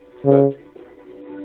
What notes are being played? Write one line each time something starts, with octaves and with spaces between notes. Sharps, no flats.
C#3